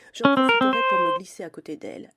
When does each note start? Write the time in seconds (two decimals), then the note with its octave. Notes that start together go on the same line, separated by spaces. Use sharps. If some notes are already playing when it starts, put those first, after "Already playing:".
0.25 C#4
0.37 C4
0.49 A#4
0.61 C4
0.73 C5